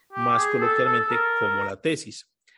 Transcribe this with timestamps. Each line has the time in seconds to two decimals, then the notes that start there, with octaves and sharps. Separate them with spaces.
0.13 G4
0.37 G#4
0.61 A4
0.86 A4
1.00 A4
1.10 A#4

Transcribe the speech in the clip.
más coloquialmente como la tesis.